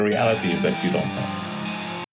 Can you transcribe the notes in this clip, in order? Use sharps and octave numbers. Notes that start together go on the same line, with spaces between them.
F#5
G2 G5
G#5
G3 G5
E3 G5
G2
F3
G#2
F3 G#5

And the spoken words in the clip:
reality is that you don't know.